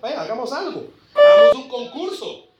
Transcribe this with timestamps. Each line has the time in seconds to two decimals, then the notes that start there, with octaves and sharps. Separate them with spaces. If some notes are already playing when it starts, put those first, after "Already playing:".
1.17 D5